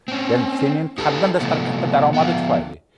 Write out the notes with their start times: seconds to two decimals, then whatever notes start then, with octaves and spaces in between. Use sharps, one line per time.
0.08 C4 C#4
0.98 D#4 G4 A4 B4
1.40 C3 F3 A3 B3
2.14 F3 B3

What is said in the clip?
Ya'ni sement haddan tashqari katta daromadi tufayli